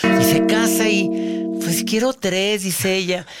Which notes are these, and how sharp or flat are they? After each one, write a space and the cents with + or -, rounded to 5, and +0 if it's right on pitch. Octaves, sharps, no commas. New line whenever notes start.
G3 -40 A#3 -30 E4 +0